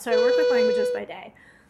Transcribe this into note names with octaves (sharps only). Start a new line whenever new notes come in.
B4